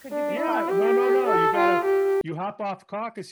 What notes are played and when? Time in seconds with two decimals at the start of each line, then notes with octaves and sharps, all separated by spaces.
0.11 D4
0.39 E4
0.69 G4
1.27 A4
1.56 F4
1.84 G4